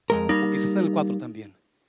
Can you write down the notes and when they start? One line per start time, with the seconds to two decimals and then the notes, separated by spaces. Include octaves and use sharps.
0.10 F2 G#3 A#4
0.29 G3 A#3 D#4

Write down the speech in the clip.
o quizás en el cuatro también,